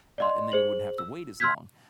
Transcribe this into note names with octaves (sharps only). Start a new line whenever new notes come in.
D5 D#5 C6
G#4 C5 F#7
E6
C6 E6 F6 G6 G#6 B6